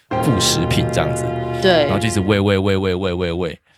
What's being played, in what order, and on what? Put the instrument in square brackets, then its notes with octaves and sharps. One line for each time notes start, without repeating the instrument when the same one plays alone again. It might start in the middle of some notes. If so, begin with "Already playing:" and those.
[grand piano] D#1 [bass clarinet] B2 [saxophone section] C#4 F4 [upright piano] C5 G5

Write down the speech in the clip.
副食品这样子，对，然后就一直喂喂喂喂喂喂喂。